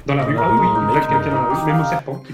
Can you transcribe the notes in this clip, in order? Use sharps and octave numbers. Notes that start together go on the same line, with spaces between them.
D#5
A#4
G#3
D#4
D#4
A#4
D#4
G4
F5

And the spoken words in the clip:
Dans la rue, ah oui, il plaque quelqu'un dans la rue, même au serpent qui